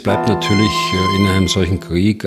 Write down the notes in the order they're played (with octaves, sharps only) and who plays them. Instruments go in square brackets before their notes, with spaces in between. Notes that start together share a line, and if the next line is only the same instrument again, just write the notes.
[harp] E3 F4 A5 [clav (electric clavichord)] B3
[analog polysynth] C6